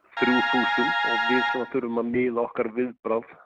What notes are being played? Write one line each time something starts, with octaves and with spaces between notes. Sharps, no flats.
F5 G#5 A#5